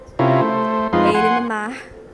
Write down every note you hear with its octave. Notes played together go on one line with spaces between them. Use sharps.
C3 C#4 E4 F4 A#4
A3 C5
F2 G#3 D#4 F4 B4 C6
F#5 G#5 C6